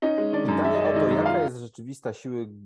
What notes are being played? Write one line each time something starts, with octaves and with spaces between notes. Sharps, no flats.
C#4 D#4 D#5
G#3
D#3 D4 D5
F#2
C#4 E5
G#3 D#5
D5
D#3 D#4 D#5
F#2
F4 F5